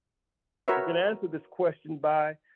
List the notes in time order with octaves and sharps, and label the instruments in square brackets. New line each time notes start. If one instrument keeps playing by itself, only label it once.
[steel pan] F#4 A#4 B4 C#5 E5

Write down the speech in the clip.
You can answer this question by